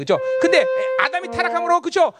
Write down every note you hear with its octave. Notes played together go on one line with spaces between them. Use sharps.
C5
A#3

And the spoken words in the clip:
그죠? 근데 아담이 타락함으로, 그죠?